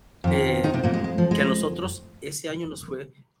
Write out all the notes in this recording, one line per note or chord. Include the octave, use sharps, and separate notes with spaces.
F2 D#3
D#3 D#4
C3 C4
A#2 A#3
G#3
G#3
F3
G#3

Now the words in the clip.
eh, que a nosotros ese año nos fue,